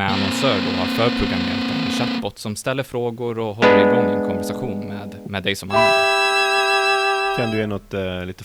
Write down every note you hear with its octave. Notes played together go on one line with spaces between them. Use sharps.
A#3 C4
G#3 B3 D4 B4
G4 E5 B5 E6 G#6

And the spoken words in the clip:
är annonsör då har förprogrammerat en chatbot som ställer frågor och håller igång en konversation med, med dig som användare. Kan du ge något eh, lite